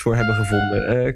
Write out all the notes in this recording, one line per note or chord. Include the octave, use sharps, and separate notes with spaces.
F5
F#5